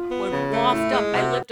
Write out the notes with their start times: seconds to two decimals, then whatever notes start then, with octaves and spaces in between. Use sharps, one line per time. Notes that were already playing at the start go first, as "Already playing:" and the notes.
Already playing: F4
0.11 B3
0.32 C#3
0.51 A3
0.72 A2 E4
0.92 G#3
1.13 C3 F#4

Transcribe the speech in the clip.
would waft up. I lived